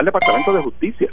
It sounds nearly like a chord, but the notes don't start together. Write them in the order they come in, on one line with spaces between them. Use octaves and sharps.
F5 C6 B5 G5